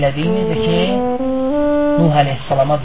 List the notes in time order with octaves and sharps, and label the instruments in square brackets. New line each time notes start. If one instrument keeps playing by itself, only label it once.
[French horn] A3
A3
B3
C4
D4